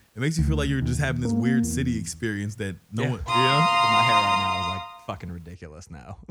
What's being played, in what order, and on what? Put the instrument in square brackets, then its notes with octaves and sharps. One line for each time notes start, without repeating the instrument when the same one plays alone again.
[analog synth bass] D2
D#2
A#3
E2
[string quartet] F5 A#5 C6 D#6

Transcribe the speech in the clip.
It makes you feel like you're just having this weird city experience that no Yeah. one, you know. My hair right now is like fucking ridiculous now.